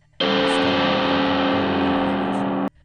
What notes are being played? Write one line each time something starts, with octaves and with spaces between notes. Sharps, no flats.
G3 C#4 A4 C5